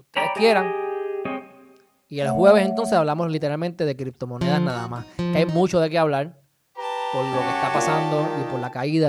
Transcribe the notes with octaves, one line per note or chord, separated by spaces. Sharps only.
C#5 D5 G5 A#5 B5
G4 G#4 D#5 G5 G#5
G#3 C4 C#5 D#5
A3 C#5 E5 F#5
F3
F#4
D#4
F3
D#4
G4 B4 A5 A#5
F#2 C#4 F#4 C#5
A#3 D4 F4
D#3